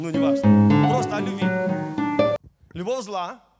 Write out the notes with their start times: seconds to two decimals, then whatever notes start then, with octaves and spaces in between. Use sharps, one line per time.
0.14 C#4
0.43 G#2
0.70 D3
0.83 F#5
0.98 F#4
1.18 G3
1.41 F#3
1.69 D#3
1.98 D4
2.19 D5